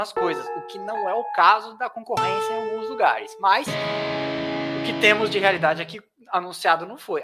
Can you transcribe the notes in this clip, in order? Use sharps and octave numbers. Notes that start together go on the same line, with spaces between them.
F#4 A#4 A5 E6
G#5
G#5 A5
A4
E2 C#3 G#3 C#4 E4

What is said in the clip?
as coisas, o que não é o caso da concorrência em alguns lugares. Mas o que temos de realidade aqui anunciado não foi.